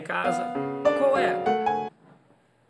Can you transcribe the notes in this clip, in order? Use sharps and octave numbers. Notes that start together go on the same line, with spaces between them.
B3 F5
C#3
D4 D5
F#3 F5
A3 F#5
G#5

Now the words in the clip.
casa, qual é?